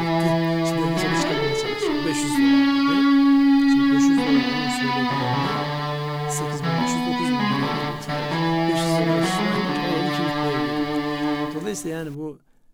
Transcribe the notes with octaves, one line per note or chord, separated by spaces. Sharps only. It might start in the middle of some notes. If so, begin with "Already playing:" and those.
Already playing: E3
F#3
E3
D4
A4
A4
G#4
D4
C#4
B3
C#4
B3
C#3
B2
C#3
D3
D3
E3
B3
G#3
C#3
D3
D3
D3
E3
F#3
G#3
F#3
D3